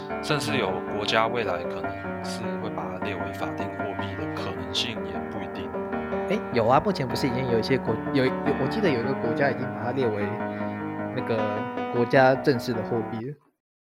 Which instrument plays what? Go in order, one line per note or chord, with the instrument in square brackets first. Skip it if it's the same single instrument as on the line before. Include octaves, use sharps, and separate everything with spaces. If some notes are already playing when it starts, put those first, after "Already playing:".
Already playing: [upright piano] D3 G3
D2
D3
D2
G3
D2
D2
G3
C4
G3
G2
F#3
F#3
F#3
D#3
F#3
G2
G2
D#3
G2
G2
G2
D#3
G3
F1
F1
G3
D#2
G3
F1
G3
D#2
G3
G3
E1
E1
F#3
E1
F#3
F#3
F#3
D3
D3
F#3
D#2
D3
G#2
G#3
D#3
G#2
G#2
G#2
G#2
G#3
G#2
G#2
D#3
G#2
B3
B3
B3
B3
B3
B1
B1
B1
F#3
A2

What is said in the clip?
甚至嗯。有国家未来可能是会把它列为法定货币的可能性也不一定。哎，有啊，目前不是已经有一些国有有，我记得有一个国家已经把它列为那个国家正式的货币了。